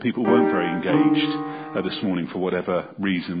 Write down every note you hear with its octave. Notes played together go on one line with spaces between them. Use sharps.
G3 D#4 G4
D3 D#3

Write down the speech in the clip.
People weren't very engaged uh, this morning for whatever reason.